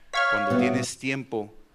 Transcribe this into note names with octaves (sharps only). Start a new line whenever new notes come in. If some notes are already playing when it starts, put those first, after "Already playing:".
C#5 F5 C#6 F6 G#6 B6
A#2 G3 B3 F#4 E5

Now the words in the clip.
cuando tienes tiempo